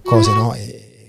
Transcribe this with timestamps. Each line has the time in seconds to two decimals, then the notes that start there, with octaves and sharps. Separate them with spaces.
0.04 F#4
0.14 E4
0.23 F#4